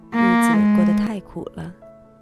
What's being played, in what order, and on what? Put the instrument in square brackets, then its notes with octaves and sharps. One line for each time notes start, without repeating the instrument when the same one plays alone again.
[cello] A#3
G#3